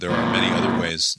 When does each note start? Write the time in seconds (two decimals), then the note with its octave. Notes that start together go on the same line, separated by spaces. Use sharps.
0.10 C#2 A#2